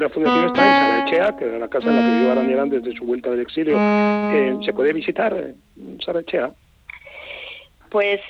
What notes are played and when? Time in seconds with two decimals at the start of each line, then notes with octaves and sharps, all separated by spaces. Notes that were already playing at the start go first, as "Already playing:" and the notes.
0.25 B3
0.56 C#4
1.82 A#3
3.71 G#3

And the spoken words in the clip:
la fundación está en Sarachea, que era la casa en la que vivió Barandiarán desde su vuelta del exilio. ¿Se puede visitar Sarachea? Pues